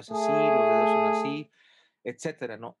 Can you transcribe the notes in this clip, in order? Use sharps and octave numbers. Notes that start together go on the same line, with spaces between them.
A3 G#4